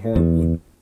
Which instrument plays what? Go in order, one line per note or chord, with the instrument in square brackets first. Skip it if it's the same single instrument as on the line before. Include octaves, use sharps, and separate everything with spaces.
[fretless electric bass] E2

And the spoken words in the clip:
hardwood.